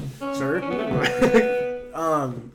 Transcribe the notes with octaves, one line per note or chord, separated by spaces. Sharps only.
C#4
D4
C#4
B3
A3
B3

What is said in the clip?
sir. Um.